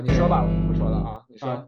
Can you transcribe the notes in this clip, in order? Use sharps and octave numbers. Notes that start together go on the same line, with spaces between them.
G1 E3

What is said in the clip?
你说，吧，不说了啊，你啊，说。